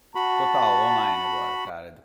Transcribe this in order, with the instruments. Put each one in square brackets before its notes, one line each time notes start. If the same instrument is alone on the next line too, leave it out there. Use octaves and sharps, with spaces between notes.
[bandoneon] F#4 B5 [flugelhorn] A5